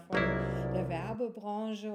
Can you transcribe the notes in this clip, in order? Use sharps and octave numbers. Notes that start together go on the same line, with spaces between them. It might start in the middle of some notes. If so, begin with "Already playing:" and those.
G1 C2 F#3 A#3 E4 D5 D#5